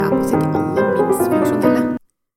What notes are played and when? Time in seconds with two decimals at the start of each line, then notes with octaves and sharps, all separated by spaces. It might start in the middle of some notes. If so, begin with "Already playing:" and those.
Already playing: D#3 G3
0.12 C4
0.33 D#3
0.55 D#3
0.77 G3 C5
0.88 B4
0.99 C4 G#4
1.09 G4
1.20 B2 F4
1.32 D#4
1.42 B2 D4
1.63 B3 D#4